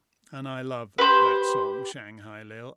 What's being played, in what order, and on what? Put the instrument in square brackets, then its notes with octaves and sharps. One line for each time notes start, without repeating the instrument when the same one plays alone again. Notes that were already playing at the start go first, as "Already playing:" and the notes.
[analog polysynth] G4 [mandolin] B4 C5